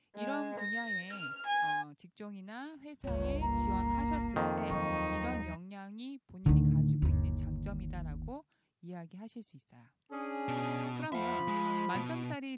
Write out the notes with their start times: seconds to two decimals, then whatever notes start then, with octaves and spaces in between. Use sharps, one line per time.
0.16 G#3
0.60 A#6
1.12 F6
1.45 G#5
3.04 G1 C#2 C#5
3.41 A#3 A#5
4.36 F2 D#3
4.69 D#2 F#3 D#4 C#6
6.46 D2 A2 D3 D#3
7.02 G1 D#2
10.12 C#4 D4 G#4
10.48 B2
11.12 F3 E5 F#5 B5
11.48 G#3
11.95 B2